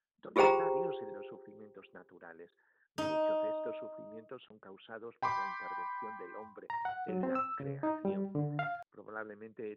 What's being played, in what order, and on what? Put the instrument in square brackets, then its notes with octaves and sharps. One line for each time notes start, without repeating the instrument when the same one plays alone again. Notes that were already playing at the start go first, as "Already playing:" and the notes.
[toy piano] F4 G4 G#4 C5 G5 A#5
[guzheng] D#4
[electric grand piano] G5 B5 C6 D6
[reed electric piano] A#5
F#5
F#3
C4
E6
C#3
D#4
G3
D3
F5